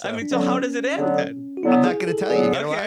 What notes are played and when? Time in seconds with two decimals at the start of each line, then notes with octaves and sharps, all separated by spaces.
0.22 D4
0.31 D3 F#3 B3 C#4
0.97 D3 F#3 B3
1.57 F#4
1.63 D3 F#3 B3 E4
1.85 G#4
2.07 A4
2.29 D3 F#3 B3 G#4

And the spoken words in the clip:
I mean, so how does it end then? I'm not going to tell you. You got to Okay.